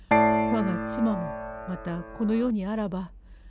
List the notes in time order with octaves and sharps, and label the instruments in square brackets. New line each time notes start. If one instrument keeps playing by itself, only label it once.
[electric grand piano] A2 D5 A5 C7 D7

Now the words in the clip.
我が妻もまたこの世にあらば